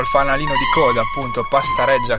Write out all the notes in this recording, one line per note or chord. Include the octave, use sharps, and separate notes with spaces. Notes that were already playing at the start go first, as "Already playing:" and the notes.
Already playing: C#6
A#5
B5
C6
C#6
C6
B5